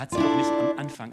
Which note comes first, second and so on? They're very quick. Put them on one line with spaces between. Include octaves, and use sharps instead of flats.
F4 D5 E4 D4 A4